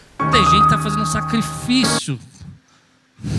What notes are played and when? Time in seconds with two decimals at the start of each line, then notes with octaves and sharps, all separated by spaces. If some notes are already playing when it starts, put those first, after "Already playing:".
0.19 D#2 D#3 C#4 C#6
0.33 D#6
0.46 D#6
0.61 D#6
1.83 D#3 A#3 C#4